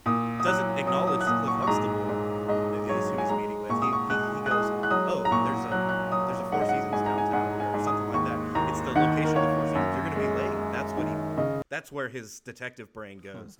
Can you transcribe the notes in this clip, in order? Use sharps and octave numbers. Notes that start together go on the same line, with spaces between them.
A#2 D#6
D#6
F#3 F#6
F#3 D#6
D#6
F#6
A#2 D#6
C#6
C#6
G#2 A#5
G#2
G#2 D#5
F#3 C#5
G#5
G#3 A#5
A#2 C#6
D#6
C#6
G#3 F#6
F#6
G#3 D#6
F#6
F#3 D#6
A#5
A#2 C#6
F#3 F#6
F#6
F#3 D#6
G#2 F#5
D#5
F#5
G#2 G#5
A#5
G#5
G#2 F#5
G#5
G#2
D#6
D#2 C#6
D#2 A#5
D#3 F#5
A#4
A#3 C#5
F#2
G#3
G#3
D#3
C#3 D#5